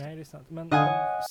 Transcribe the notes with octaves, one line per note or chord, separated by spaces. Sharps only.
D3 D#5 F5 F#5 G#5 D#6
C#5